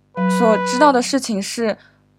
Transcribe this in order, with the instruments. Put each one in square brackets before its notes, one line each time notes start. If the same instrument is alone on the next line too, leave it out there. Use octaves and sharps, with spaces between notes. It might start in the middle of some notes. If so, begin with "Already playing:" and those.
[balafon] F#3 [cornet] B4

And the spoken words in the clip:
所知道的事情是。